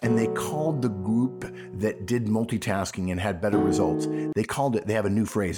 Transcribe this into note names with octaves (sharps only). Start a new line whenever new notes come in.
B2 F#3 A3
D#3 A3 D#4 F#4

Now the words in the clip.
And they called the group that did multitasking and had better results. They called it, they have a new phrase.